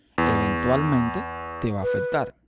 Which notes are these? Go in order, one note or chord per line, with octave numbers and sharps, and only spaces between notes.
E2
B4